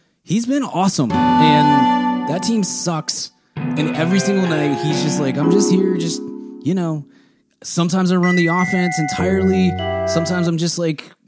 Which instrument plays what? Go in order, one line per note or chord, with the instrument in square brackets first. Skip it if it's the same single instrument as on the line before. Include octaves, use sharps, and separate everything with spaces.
[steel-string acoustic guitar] F#3 B3 [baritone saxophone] D4
[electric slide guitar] D3 E3 G#3 B3
B3 F#4 A4 B4
C3 E5 F#5
G4 C5
F4 F#4 G#4 G#5
F#3 B3 C#4 D4 F#4
[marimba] G#3 B3 C#4 D#4 F4 G#4
[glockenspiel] B6
[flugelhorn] F#5 [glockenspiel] C7
[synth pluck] F#2
[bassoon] E4 [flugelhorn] G4 [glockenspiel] F#7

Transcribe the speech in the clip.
He's been awesome, and that team sucks. And every single night, he's just like, I'm just here, just you know. Sometimes I run the offense entirely. Sometimes I'm just like